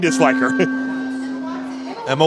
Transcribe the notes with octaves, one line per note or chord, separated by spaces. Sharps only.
C4 G6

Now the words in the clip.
dislike her. Emma